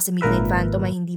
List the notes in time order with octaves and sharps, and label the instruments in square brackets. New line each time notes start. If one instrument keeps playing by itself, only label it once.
[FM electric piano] G#1 A#2 A#4 B4 E5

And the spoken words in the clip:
sa Midnight Phantom ay hindi